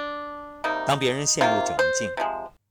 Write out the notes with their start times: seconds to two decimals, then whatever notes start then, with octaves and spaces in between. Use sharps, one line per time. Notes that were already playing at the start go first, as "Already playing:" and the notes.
Already playing: D4
0.64 C3 G3 A#3 D#4
1.41 C3 D#3 A#3 F4
1.79 C5
2.17 C3 F3 G#3